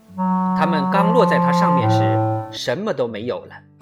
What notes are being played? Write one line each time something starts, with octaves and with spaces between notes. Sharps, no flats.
F#3
F3
A2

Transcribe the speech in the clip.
他们刚落在它上面时，什么都没有了，